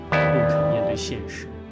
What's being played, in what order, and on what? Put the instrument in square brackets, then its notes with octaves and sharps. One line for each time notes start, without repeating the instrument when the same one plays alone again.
[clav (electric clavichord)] F2 B3 E4 [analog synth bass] D#3 [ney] D5